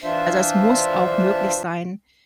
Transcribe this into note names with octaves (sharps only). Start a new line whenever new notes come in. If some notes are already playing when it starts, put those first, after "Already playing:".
E3 D4 F4 C5 E5